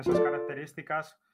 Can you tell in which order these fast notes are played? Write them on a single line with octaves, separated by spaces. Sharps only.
F4 B4 G4 D5 A4